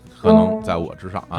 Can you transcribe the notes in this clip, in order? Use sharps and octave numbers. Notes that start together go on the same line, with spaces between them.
A3